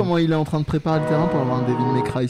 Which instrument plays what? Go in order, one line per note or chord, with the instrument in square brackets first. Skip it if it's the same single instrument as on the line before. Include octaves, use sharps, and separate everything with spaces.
[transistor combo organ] A#2 D#3 F#4 [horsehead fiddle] B4 D#5
[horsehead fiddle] G#4 A#5